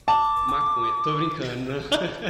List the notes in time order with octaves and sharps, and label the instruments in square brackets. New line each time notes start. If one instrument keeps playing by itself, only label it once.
[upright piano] A5 [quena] D6